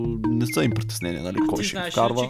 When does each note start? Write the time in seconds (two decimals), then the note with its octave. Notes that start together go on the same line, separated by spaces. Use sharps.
0.04 G1
0.24 D#4
0.49 C7
0.71 A2
1.01 C#7
1.38 D#4